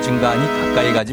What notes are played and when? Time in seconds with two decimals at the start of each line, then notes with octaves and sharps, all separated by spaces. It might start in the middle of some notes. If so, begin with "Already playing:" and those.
Already playing: G#3 B3 D#4
0.17 E5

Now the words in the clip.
증가하니 가까이 가지